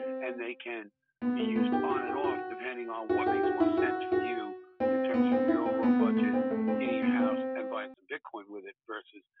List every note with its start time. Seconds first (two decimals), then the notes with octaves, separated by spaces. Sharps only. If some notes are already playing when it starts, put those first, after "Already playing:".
Already playing: C4
1.22 B3
1.39 A3
1.56 B3
1.72 G4
1.90 F#4
2.07 G4
2.24 F#4
3.09 F#4
3.26 G4
3.43 F#4
3.60 E4
3.77 F#4
4.12 F#4
4.80 C4
5.14 B3
5.32 C4
5.48 E4
5.65 C4
5.83 B3
5.99 A3
6.17 B3
6.33 C4
6.51 A3
6.68 C4
6.85 C4
7.02 B3
7.19 C4